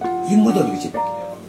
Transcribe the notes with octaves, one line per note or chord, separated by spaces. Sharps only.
F4 F#5
D4 F#5
D5 F5 A#5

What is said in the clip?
伊没到迭个级别，